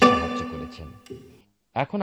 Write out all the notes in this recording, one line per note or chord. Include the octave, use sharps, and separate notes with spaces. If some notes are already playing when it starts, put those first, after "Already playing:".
B3 D5 D6